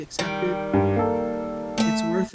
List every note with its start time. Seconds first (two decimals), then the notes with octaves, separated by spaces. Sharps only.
0.19 D#3 G3
0.73 G2
0.96 A#3 A4
1.78 A3 E5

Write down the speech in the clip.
accepted, it's worth